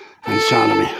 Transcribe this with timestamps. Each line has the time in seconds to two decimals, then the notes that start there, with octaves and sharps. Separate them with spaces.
0.27 A4